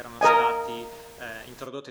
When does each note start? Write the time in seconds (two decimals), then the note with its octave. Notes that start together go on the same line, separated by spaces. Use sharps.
0.21 A#4 D#5 G#5